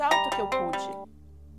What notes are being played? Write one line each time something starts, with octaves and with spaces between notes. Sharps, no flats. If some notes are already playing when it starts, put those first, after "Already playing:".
G3 A#5
G3
C4
G3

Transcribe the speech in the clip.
alto que eu pude.